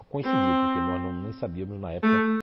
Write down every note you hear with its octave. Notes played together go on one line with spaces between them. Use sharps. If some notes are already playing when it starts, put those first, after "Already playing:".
C4
A3